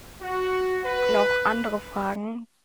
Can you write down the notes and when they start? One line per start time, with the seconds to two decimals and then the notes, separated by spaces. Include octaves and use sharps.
0.22 F#4
0.85 B4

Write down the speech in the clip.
noch andere Fragen,